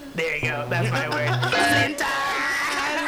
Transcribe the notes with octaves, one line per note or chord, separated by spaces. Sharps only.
B2
A2 B4 F5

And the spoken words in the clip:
there you go. That's my word. Splinter.